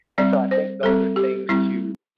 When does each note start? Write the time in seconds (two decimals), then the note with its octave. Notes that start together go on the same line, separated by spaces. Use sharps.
0.18 G3 C4 D5
0.51 C5
0.83 G3 C4 A4
1.16 G4
1.49 G3 C4 E4